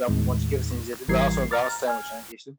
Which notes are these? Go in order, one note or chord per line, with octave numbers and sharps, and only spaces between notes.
D#2 A2 D#3 G#3
A1 E3 G3 A#4 G#6 C7
A#5 F6 A6
G#5 F6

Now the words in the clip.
Ben bu maçı keresini izledim. Daha sonra Galatasaray maçına geçtim.